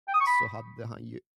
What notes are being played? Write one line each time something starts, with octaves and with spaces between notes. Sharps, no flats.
G5
D#6
C#6
B5